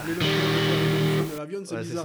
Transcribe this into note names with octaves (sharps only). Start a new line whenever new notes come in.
D#3 G3